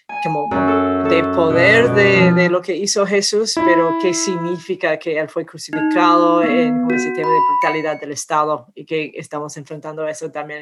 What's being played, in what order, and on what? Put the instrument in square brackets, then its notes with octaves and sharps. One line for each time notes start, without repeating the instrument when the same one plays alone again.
[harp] G#5
F#2
A4
A4
B2
B2
F3
[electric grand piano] E4
[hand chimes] D#4
B3
F#4
B5
C#7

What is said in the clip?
como de poder de, de, lo que hizo Jesús, pero qué significa que Él fue crucificado en como ese tema de brutalidad del Estado y que estamos enfrentando eso también.